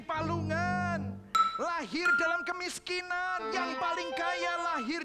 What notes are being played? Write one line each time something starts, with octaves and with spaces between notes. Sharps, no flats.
G1
G1
E6
F6
E6
A3
C4
B5
C5
G5
C5
C6
F5
E6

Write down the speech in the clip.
palungan, lahir dalam kemiskinan, yang paling kaya lahir